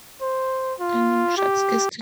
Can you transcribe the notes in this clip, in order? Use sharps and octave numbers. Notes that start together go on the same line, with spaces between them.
C5
F4
G4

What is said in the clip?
Eine Schatzkiste,